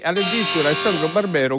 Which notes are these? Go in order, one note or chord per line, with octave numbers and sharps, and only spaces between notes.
G4 F5